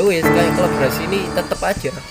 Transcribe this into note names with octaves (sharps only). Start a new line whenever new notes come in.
D2 A2 D#3 D4 A4 B6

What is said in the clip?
wis kayak kolaborasi ini tetap aja